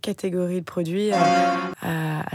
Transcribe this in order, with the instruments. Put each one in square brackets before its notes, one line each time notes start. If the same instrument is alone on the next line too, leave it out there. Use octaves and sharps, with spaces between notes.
[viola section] F3 F#3 C#4 [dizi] F5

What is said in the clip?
catégorie de produits a, a,